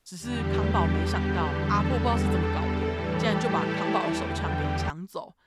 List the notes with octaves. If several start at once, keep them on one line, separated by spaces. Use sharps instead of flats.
E2 D3 G3 G4
E2 D3 G3 A4
A2 E3 G3 A4
G4
E4
E2 D3 G3
G4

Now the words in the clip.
只是康宝没想到阿破不知道是怎么搞的，竟然就把康宝的手枪给抢走。